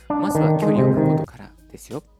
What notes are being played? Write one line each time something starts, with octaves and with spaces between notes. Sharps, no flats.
D4
D#3
G#3
C3
D#3